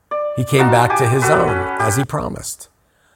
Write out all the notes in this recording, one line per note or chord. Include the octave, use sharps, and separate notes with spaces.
D5
D#4 F4 F#4 A5
G4 G#5 D6
F#4 A4 B4
C#4
G4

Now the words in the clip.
He came back to his own as he promised.